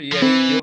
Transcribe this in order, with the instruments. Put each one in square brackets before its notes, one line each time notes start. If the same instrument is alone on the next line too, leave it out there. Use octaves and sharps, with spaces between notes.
[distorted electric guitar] F3
[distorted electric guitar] E3 [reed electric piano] C4